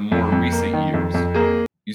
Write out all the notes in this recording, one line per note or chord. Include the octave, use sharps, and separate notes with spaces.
F2
F2
A#3
D#3
F2
F2
A#3 G#4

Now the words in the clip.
more recent years? You